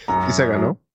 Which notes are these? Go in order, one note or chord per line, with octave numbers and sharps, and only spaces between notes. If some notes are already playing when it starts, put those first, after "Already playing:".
F#2 A#5
F#3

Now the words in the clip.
y se ganó.